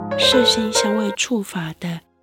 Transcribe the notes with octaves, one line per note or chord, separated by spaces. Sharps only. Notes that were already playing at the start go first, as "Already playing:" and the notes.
Already playing: G#2 F3 G#3
C#5
C5
A4 B4
A#4 C5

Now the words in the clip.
色声香味触法的